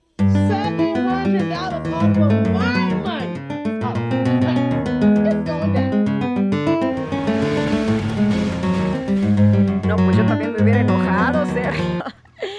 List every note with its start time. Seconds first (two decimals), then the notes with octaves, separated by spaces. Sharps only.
0.19 G2
0.35 D4
0.50 A3
0.64 E3
0.79 E4
0.95 B3
1.10 E2
1.25 G3
1.39 E3
1.55 D#2
1.70 D#2
1.85 E3
2.00 G#2
2.14 G#2
2.30 A3
2.45 F#2
2.60 B3
2.75 F#3
2.90 D#2
3.06 A3
3.20 F3
3.35 C#3
3.50 D4
3.65 A3
3.81 A#2
3.95 A#2
4.11 C4
4.25 B2
4.41 B2
4.56 C#4
4.71 D#2
4.86 B3
5.01 G#3
5.16 E2
5.31 E2
5.46 E3
5.62 G2
5.76 C4
5.92 G#3
6.06 C#3
6.21 B3
6.36 G3
6.52 D3
6.67 E4
6.81 C4
6.97 D#3
7.12 C#4
7.27 A3
7.42 D3
7.57 D4
7.72 A3
7.88 A2
8.02 A2
8.17 G#3
8.33 F2
8.47 F2
8.63 F#3
8.78 D#2
8.92 C4
9.08 G3
9.22 G#2
9.37 G#2
9.53 G3
9.67 F#2
9.83 F#2
9.98 F#3
10.13 A2
10.28 D4
10.43 A#3
10.58 G#2
10.73 B3
10.88 F#3
11.03 F2
11.18 B3
11.33 F#3
11.48 D#2
11.64 D#2
11.78 F3